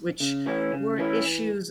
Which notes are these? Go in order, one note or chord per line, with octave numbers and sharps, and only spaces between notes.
C#3
E3 A3 C#4 E4
C#3
E3 A3 C#4 E4
E3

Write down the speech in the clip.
which were issues